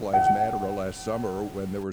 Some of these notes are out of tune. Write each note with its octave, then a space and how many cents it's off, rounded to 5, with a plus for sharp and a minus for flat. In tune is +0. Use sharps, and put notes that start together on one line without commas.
F#5 +40